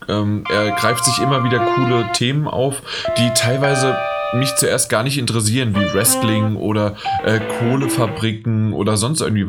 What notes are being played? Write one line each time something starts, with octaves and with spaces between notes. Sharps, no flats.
F5 C6 D6
F4
F4 E5
D5 G5 D#6
D5
C4
G5
D#3
A3 B4
C#2 E4
C#2 D#3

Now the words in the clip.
ähm, er greift sich immer wieder coole Themen auf, die teilweise mich zuerst gar nicht interessieren, wie Wrestling oder äh, Kohlefabriken oder sonst irgendwie